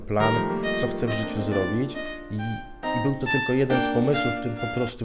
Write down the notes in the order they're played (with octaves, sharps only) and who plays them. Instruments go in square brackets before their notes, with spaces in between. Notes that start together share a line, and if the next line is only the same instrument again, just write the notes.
[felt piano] D#3 G3 [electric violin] A#4
[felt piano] F3 A3
G3 A#3
[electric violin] D#5
[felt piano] A3 C4 [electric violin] D#5
[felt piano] A#3 D4
C4 D#4
[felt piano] D4 F4 [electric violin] D5
[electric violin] D#5
G5
[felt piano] C4 D#4 [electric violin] A#5
[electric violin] A5
[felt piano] A#3 D4 [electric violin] G5
[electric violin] F5
F5